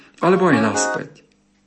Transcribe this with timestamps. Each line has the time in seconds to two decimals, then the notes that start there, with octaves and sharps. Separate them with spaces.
0.22 C5 F5 C#6
0.53 C#4 C#5 D6
0.74 D#4 F#4 G#4 C5